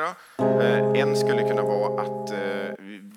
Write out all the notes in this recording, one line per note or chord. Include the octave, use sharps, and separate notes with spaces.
C3 G#3 C5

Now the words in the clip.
Då. Eh, en skulle kunna vara att eh,